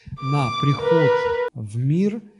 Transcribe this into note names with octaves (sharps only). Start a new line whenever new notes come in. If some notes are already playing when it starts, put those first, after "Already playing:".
D6
A#4 B4